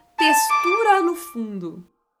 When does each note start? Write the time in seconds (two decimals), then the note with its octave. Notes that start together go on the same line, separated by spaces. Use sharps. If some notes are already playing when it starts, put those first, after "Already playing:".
0.19 A5
0.50 D6